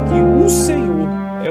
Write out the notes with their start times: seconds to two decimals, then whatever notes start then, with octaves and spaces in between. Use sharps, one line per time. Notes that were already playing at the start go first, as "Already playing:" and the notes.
Already playing: D2 D3 G#3 C4
0.11 F4
0.66 G3